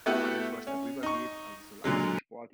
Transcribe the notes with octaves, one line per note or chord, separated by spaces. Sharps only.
A3 B3 E4 F#4 G4 A4
C#4
D#4 C#6
A#2 D3 F#3 G#3